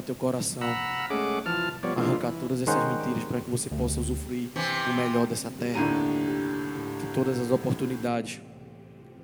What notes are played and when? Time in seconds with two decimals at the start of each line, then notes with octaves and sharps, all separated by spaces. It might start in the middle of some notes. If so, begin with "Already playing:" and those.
0.61 F#5 A#5 B5 E6
1.10 G#3 A3 C#4 G#4 F#5 D6
1.46 E3 F3 A5 F6
1.83 F3 G3 B3 C#5 D5
1.97 E3 F3 G#3 A#3 D4 F4
2.21 E3
2.67 D#3 G#3 C#4 D#4 C5 F#5
3.71 D2
4.56 C3 E3
5.74 D#2 A2 D3 A#5 D#7